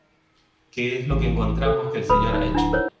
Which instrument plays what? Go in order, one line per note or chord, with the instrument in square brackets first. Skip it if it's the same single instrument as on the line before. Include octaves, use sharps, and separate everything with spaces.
[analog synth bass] A1
[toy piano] A4
[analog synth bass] D1 [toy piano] B4 B5 D#6
[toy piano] D#4
D4 E4 F#5
A#4 C5 C#5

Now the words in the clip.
¿Qué es lo que encontramos que el Señor ha hecho?